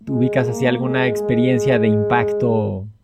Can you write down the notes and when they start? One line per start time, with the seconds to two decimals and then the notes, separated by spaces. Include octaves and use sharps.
0.08 G#3
0.44 A#3
0.80 G#3
1.15 G#3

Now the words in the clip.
ubicas así alguna experiencia de impacto